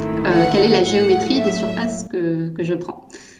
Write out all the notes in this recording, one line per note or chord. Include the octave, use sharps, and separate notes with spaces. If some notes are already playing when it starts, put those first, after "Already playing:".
Already playing: G#1 F#2 D#3 A3 E4
F#5
A2 F#3 A3 F#5
E5